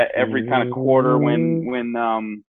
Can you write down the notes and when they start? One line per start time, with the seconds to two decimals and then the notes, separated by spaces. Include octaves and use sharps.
0.17 A2
0.46 B2
0.76 C3
1.04 D3
1.34 E3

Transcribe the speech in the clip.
every kind of quarter when when um